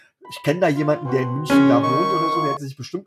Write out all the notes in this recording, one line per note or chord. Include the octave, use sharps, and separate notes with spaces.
B5
F4
B2 C4 F#4
C#3 C#4
D#3 D#5 C#6
A#3 F4 F5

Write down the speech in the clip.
ich kenne da jemanden, der in München da wohnt oder so, der hätte sich bestimmt